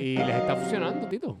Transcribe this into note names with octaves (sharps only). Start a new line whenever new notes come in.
D#3 F#3 D#5 F5
E2 C3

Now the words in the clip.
y les está funcionando, Tito.